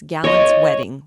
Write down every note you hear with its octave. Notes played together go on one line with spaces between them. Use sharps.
C#5 D#5